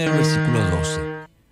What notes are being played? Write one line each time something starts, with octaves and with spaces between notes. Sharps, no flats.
D#3